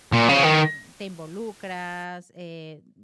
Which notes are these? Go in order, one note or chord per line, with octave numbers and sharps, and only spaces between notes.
A#2
C#3
D#3